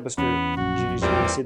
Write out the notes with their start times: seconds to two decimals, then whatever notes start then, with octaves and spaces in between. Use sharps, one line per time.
0.18 E2 B3 C#4
0.57 A#1 F#2 F#4
1.02 E2 A#2 E3 G3 C4